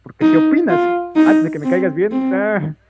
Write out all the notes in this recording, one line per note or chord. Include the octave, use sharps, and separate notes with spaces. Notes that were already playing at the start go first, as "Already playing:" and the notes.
D#4
F4
D#4
C4
C4